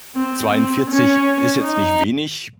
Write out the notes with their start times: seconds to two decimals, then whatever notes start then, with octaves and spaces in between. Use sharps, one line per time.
0.15 C4
0.53 C4
0.90 C#4
1.65 D#4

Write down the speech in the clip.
42 ist jetzt nicht wenig,